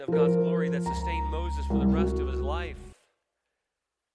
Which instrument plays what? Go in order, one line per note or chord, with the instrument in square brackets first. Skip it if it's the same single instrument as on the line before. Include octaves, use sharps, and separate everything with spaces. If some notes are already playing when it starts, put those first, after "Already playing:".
[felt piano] F3 A#4
[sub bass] C#2 [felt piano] A#5
[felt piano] C2
F#4
[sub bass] E1